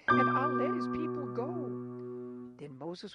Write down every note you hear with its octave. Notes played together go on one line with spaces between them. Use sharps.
B2 D6 G6